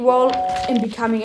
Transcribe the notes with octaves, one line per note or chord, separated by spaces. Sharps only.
F#3 B4 F5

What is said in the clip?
role in becoming